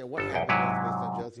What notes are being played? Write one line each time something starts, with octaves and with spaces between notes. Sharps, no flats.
G1 A4
B1 E2 G5
G#2 C3 F#3 E4 B4 C#5